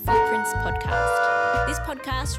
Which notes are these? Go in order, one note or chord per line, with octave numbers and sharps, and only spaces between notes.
A4 F#5 A#5
B4 D5 F5